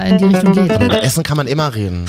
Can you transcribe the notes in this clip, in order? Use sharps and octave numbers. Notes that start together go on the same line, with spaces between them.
A3
G3
F#3
G3
F#3
A3
B3
A3